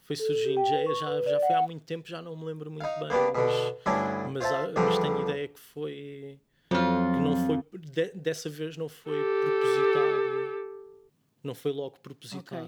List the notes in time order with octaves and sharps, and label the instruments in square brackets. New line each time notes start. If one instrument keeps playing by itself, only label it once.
[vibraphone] A4
G4
G5
B4
C#6
B4
D5
F#5
[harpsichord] D#4 F5
A#3 B3 D4 G4
B2 D3
D2 G2 C#4 D4 E4
F4 C5 E5 A5
E2 D3 F3 G3 C4
[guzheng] F2 F4 [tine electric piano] F3 F#3
[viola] G4 A4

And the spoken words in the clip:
foi surgindo. Já, já, já foi há muito tempo, já não me lembro muito bem, mas, mas, mas tenho ideia que foi. que não foi. de- dessa vez não foi propositado. Não foi logo propositado.